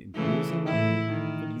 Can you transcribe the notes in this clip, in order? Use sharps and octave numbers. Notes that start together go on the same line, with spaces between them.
C#3 E3 A3
A2 E4
D#3